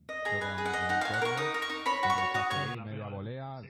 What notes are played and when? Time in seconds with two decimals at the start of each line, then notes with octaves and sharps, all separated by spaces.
0.09 D#5
0.25 G#4 A#5
0.41 B4 G#5
0.58 G#4
0.65 F#5
0.73 D#5
0.89 D#4 F#5
1.01 C#5 F5
1.14 F#5
1.22 A#4 C#6
1.37 D#4 D#6
1.54 A#4
1.62 C#6
1.70 D#4
1.86 C#5 B5
2.03 F#4
2.10 C#6
2.18 C#5
2.34 F#4 D#6
2.50 C#5 C#6